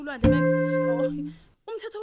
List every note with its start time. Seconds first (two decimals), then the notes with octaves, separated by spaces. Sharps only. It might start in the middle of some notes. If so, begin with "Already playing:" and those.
0.24 E3 D4 C5